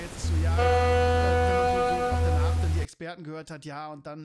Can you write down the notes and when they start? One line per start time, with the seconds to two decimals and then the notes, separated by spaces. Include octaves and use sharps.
0.24 E2
0.58 B3
2.11 E2